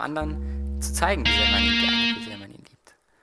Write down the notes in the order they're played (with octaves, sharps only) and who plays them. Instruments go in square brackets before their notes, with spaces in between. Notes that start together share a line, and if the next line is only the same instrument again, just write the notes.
[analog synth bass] C#2
[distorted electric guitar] A#3 F5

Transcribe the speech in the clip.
anderen zu zeigen, wie sehr man ihn gerne hat, wie sehr man ihn liebt.